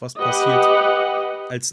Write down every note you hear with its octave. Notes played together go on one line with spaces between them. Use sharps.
G4 B4 D#5 F#5